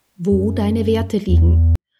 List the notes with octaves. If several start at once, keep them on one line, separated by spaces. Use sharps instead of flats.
F#2
E2